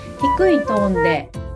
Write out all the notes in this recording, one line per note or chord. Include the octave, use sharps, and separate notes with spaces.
B5
D5
C5
A#4